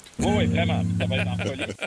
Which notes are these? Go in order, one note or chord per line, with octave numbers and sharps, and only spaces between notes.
F2 G#2 A#3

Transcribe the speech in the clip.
Oui, oui, vraiment. Ça va être en folie.